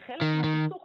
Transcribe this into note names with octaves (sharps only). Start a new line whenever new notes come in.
D#3
D#3